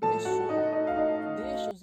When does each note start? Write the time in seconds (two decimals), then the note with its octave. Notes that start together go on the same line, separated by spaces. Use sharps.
0.02 A2 F3 A4 A5
0.25 F#4 F#5
0.49 D#4 D#5
0.72 D#4 D#5
0.87 F5
0.96 D#4 D#5